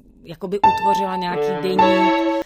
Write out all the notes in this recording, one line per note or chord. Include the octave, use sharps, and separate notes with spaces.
A5
D3
E4 C#5 A5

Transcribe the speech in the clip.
jakoby utvořila nějaký deník